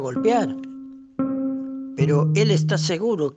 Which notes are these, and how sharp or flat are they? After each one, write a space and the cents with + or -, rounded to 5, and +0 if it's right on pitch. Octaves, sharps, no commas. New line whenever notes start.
C4 +35
C4 +35
D#3 -15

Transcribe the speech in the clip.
golpear. Pero él está seguro